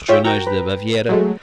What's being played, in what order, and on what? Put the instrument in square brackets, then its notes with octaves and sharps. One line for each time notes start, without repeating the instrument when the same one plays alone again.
[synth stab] F4 E5 G5 [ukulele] G4 G#4 C#5
[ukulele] F#4 A#4 [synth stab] G5 A#5
[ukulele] B4
[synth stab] F#3 G#3 A3